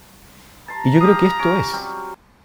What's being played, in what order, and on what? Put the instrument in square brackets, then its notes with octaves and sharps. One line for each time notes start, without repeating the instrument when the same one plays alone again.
[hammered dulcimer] A5 C6 [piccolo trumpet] A#5
[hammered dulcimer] G4 F5 [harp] D#6
[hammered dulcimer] C#4 [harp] D7
[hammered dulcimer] F#3 G3 C4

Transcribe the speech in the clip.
yo creo que esto es,